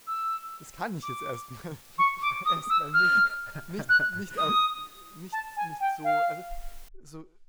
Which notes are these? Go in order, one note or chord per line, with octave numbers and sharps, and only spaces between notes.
E6
D6
C#6
D6
D#6
E6
F6
F#6
D#6
A5
G#5
G5
F5